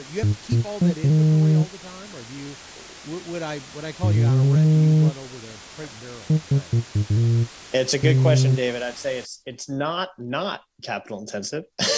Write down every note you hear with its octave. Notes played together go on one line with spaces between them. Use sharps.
G#2
A#2
F3
C#3
D#3
G#2
A#2
C3
C#3
D#3
D#3
C#3
A#2
G#2
G#2
A#2
C3